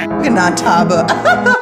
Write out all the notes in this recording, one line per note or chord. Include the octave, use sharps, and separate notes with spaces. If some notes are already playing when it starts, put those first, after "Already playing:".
Already playing: G#3 E4
A#1
A#2
B3
G#3
A#1
A#2
B3
G#3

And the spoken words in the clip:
genannt habe.